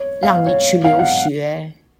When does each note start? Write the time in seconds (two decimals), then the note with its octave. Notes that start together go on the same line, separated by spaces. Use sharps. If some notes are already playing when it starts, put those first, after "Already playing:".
Already playing: C#5
0.23 F5
0.46 C#5
0.84 F5
0.99 F#5